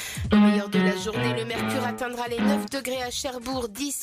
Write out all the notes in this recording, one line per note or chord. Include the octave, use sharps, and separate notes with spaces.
G#3
F#3
B2
A2
G#2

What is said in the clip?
Au meilleur de la journée, le mercure atteindra les 9 degrés à Cherbourg, 10